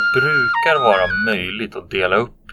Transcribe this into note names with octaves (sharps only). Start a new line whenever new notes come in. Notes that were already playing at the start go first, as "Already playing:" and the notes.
Already playing: F6
A#5
D#6
G#6
F#6